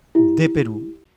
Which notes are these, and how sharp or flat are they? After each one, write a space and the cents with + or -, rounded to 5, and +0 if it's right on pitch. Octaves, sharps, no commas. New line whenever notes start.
E4 +0 G4 +10